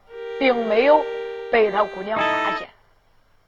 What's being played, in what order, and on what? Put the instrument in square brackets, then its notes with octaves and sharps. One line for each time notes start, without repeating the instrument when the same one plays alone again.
[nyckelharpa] G4 A#4
G4
[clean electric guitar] D#4 E4 A4 [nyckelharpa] D#5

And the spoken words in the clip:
并没有被他姑娘发现。